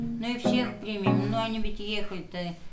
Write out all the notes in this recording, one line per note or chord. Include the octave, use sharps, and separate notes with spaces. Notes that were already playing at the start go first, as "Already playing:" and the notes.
Already playing: D2 C3 D#3 A#3
A#2 F3 G#3 B3
B2 G#3 C#4 F#4